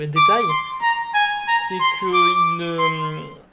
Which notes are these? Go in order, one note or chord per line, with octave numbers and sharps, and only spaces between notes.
D6
C6
A#5
G#5
A#5
C6
D6
C6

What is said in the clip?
les détails, c'est qu'il ne,